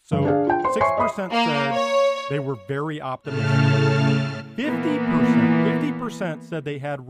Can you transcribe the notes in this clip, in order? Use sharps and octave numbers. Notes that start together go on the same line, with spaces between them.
G2 D3
D4 G#4 F5
F4 G5
C5 C6
C#5 E5 G#5 C6 C#6 C7
D#5 E5 B5 D#6
A#3
C#5
A2 C#3 A3 A5 F6
A#2 E3 A#3 B3